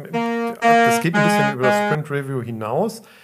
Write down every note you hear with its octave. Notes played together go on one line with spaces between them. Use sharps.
A#3
A#3
G#3
G#3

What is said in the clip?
Das geht ein bisschen über das Sprint Review hinaus,